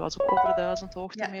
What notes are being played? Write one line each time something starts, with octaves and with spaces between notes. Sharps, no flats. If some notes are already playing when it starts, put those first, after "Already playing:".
C#5
B5
F#5
E5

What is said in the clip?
was ook over 1000 hoogtemeters.